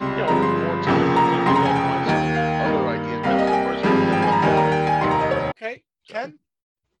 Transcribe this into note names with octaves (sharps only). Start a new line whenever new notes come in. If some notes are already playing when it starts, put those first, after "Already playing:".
Already playing: C#2 C3 G3 C6
G1 G2 F3 G#3 C4 A#5
C6
F1 F2 C#3 F3 A#3
A#5
F1 F2 C#3 C6
A#5
G#5
G5
D#2 D#3 A#3
F5
G2 D#3 A#3
C2 C3 G3 A#3 F5
D#5
G#5
G5
G#1 G2 F3 G#3 C4
G5
G#5
A#5
D#2 D#3 G3 A#3 G#5
A#5
G5
G#5
F1 D#2 D#3 C6
A#5
D#5
C#5